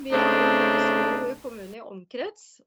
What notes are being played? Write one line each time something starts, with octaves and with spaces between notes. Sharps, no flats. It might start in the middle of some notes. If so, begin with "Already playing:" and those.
C#3 A3 C4 D4 D#4